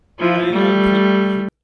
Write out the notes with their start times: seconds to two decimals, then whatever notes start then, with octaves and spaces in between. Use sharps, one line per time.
0.18 F3 E4 F4
0.53 G3 A3